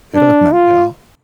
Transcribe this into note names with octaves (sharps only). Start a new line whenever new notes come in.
D4
F4